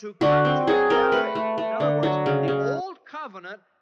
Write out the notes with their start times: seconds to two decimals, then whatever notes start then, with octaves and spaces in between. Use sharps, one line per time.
0.21 D3 F#4
0.45 C4
0.67 F#3 G#4
0.90 C4 A#4
1.12 A3 B4
1.35 A3
1.58 A3
1.80 D3
2.03 F#3
2.26 C#3
2.48 C#3